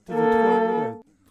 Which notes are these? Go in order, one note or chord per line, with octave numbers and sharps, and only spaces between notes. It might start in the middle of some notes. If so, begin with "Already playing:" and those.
A#3 A4